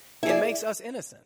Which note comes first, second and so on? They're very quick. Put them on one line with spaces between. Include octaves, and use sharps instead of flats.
E4 G#4 D5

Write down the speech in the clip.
and makes us innocent.